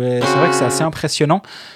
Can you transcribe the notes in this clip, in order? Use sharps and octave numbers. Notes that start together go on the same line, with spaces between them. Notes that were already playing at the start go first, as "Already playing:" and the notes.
C#3 C4 F#4 C6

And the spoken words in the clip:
Et c'est vrai que c'est assez impressionnant.